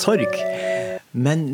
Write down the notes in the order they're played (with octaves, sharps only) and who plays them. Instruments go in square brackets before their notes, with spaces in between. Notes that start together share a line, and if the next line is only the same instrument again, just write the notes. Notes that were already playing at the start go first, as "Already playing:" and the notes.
Already playing: [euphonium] F#3
[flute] D5
E5
E5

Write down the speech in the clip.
sorg. Men